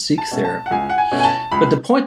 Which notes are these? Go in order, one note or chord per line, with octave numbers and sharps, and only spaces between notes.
A5
B2 A3 C#4
A5
F#5
C#2 G#5
F#5
G#5
B2 A3 C#4
G#5
A5
C#2 B5